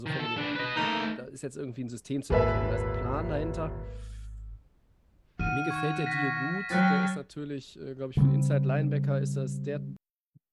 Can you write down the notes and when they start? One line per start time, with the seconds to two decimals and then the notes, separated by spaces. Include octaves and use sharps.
0.06 D#3
0.20 A4
0.38 B3 D4
0.56 B4 D#5
0.76 A3 A#3 D#4
2.30 D#1 G#1 A#3 A4 B4 E5 G#5
5.39 D#3 F#5 F6 D#7
5.70 C#6 G#6
6.06 A#6 B6
6.70 F#3 G5 F6 F#6 A6
8.17 C#3 G3 A3 C4